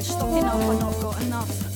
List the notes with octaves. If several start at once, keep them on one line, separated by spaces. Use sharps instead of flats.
F4
A#3
E4
G4
A3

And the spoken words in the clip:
Stocking up, I not got enough.